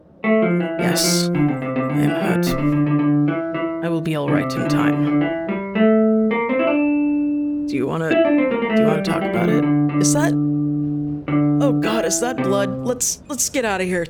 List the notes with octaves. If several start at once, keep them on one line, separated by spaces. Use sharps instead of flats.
A3
F3
E3
F3
E3
F3
D3
C3
C3
C3
D3
E3
G3
F3
C3
D3
D3
D3
D3
E3
E3
D3
C3
E3
D3
D3
D3
D3
E3
G3
A3
A#3
C4
E4
D4
E4
D4
C4
A#3
A#3
A3
G3
E3
G3
F3
D3
D3
D3
D3
E3
C3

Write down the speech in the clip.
Yes, I am hurt. I will be all right in time. Do you want to do you want to talk about it? Is that Oh god, is that blood? Let's let's get out of here.